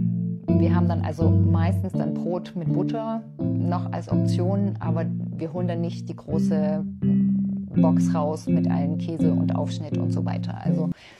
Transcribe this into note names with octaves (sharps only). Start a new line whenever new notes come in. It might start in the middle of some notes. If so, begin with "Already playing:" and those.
Already playing: A#2 F3 A3
G2 F3 A#3 E4
G2 F3 A#3 E4
D3 A3 D4
D3 A3 D4
A2 F3 C4 E4
A2 F3 C4 E4
A#2 F3 A#3
A#2 F3 A#3
F2 C3 G3
F2 C3 G3
A2 F3 C4
A2 F3 C4
A2 F3 C4
A2 F3 C4
D3 F3 C4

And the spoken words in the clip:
wir haben dann also meistens dann Brot mit Butter noch als Option, aber wir holen dann nicht die große Box raus mit allen Käse und Aufschnitt und so weiter. Also